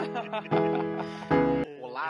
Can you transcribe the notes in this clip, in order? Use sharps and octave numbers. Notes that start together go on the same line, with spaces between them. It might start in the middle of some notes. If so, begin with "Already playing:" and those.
Already playing: E3 G#3 E4 G#4
E3 G#3 E4 G#4
C#2 C#3 E3 B3 G#4